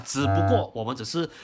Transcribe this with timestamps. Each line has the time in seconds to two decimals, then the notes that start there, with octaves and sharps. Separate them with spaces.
0.22 G2